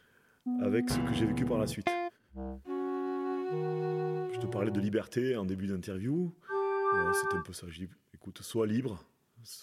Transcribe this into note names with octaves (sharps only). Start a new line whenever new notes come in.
B3
C#2 A#2 E3
F4
C2
C#4 F#4
D#3
A#2
G4 A5 D6 G6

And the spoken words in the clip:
avec ce que j'ai vécu par la suite? Je te parlais de liberté en début d'interview. Voilà, c'était un peu ça. Je écoute, sois libre,